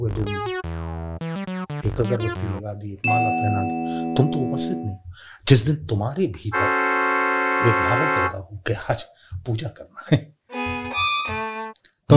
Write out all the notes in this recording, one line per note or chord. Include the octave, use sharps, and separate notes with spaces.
F#1
G#4
F#4
E2
E3
G3
F#3
D3
F#1
G3
F4
F#2
E2 F#5 E7
C#4 F#4 A4 C5
B3 G#4
D6 D#6
A3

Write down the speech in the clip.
गए दो मिनट। एक अगरबत्ती लगा दी, एक माला पहना दी। तुम तो उपस्थित नहीं जिस दिन तुम्हारे भीतर एक भाव पैदा हो कि आज पूजा करना है। तो